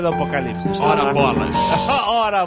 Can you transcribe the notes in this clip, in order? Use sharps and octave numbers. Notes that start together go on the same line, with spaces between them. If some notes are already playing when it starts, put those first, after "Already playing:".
F2 G5
F2
F2
G3
G#3 A5
C#3
D#2
D#2
F#1 A#5
F#1 A5